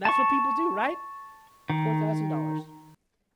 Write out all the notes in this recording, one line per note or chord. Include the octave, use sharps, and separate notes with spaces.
A5 C#6
D#3